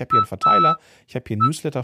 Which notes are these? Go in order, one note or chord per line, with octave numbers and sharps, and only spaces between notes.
E6
E6
E6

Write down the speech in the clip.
habe hier einen Verteiler, ich habe hier ein Newsletter